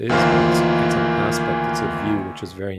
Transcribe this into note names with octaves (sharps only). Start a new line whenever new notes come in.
D2 D#3 E3 A#3 F4 C5